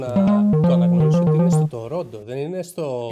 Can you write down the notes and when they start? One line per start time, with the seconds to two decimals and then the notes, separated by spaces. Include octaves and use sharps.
0.16 G3
0.27 G#3
0.53 D#3
0.64 F3
1.00 D#3
1.14 F3
1.27 D#3
1.39 F3
1.52 D#3